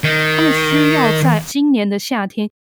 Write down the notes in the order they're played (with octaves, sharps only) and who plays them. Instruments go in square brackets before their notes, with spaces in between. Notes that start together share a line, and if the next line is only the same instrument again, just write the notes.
[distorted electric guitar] D#3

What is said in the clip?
他们需要在今年的夏天